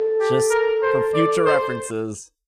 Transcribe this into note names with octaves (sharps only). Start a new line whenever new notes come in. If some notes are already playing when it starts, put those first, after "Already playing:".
Already playing: A4
G4
A#4
C5
D5
C5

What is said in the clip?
just for future references